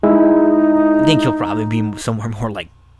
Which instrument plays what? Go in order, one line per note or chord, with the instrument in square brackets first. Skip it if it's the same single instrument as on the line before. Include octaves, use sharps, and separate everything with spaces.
[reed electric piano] G#3 E4 [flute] D#4